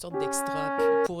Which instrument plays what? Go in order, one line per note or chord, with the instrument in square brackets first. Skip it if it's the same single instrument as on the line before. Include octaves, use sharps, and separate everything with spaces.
[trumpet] C#4 [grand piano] G4
[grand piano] A#4